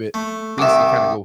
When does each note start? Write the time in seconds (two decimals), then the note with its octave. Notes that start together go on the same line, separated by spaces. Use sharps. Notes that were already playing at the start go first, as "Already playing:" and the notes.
0.14 A3
0.58 C2 D#3 E5 D6